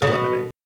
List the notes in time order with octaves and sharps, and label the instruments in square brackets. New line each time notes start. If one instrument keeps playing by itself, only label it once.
[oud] C#3
B2